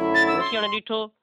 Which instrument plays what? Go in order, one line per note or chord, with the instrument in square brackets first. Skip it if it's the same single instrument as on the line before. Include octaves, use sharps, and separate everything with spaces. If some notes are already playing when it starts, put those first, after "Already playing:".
Already playing: [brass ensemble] F#2 D3 F#3 A3 E4
[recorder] A6
E6
C6